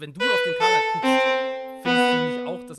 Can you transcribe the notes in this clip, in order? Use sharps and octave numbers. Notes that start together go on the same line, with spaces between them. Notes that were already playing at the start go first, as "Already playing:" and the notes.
B4
A4
C4
B3